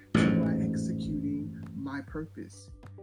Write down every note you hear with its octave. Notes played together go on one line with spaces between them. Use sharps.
A1 F2 G#2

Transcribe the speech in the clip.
to my executing my purpose.